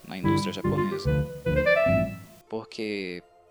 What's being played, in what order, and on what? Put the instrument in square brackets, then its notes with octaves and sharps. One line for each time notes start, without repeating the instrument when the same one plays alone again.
[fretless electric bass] G2 D3 G3 [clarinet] E4
[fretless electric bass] G2 D3 G3 [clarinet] F4
[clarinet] F4
G4
[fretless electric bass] D2 D3 F3 [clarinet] B4
[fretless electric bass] D2 D3 F3 [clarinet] B4
[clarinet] C5
D5
E5
[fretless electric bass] A1 G2 F3 C4